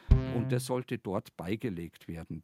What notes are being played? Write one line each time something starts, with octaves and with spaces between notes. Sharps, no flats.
C3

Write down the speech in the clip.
Mhm. Und das sollte dort beigelegt werden.